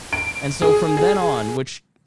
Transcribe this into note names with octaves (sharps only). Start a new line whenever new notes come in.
D7
G#4
G#4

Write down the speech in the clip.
And so from then on, which